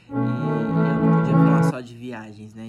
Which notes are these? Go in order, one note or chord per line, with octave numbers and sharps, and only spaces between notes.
B2 A3 C#4
D#3 A3 C#4
E3 A3 C#4
E3 A3 C#4
C#3 E3 A3 C#4